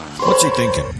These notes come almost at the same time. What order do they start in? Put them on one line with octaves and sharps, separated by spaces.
C6 C#5 B5 C5 A#4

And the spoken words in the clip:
What's he thinking?